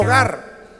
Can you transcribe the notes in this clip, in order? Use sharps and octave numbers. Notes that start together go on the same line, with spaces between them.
G#2